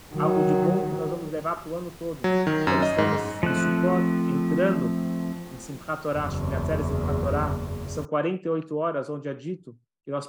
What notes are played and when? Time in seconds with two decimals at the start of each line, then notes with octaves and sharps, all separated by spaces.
0.15 D#3 F#3
2.24 F#3
2.47 D#3
2.67 F#2
2.82 D#5
2.98 G#2
3.43 F3 A3 C4 F#6
6.14 F#1 E2